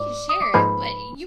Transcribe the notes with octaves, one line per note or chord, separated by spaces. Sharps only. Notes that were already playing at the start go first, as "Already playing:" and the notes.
Already playing: G#2 D5 D6
D#6
D6
G#2 F3 A#3 D#4 G#4 B4 B5